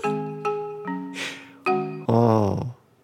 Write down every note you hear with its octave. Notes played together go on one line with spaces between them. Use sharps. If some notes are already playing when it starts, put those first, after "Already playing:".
D#3 G#3 C4 G#4 G#5
G#4 G#5
F#3 C#4
D#3 G#3 C#4 F#4 F#5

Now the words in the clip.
ああ。